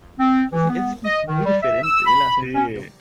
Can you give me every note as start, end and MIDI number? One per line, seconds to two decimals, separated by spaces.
0.19 0.43 60
0.51 0.69 52
0.69 0.91 59
1.04 1.20 75
1.27 1.41 51
1.45 1.56 55
1.62 1.82 76
1.82 2.02 88
2.06 2.36 83
2.54 2.64 61